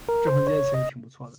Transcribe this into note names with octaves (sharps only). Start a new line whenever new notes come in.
A#4
C5
C#5
D#5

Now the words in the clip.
《镇魂街》其实挺不错的。